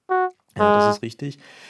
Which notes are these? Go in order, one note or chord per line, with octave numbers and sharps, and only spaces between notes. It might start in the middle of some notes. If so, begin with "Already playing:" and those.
F#4
G#3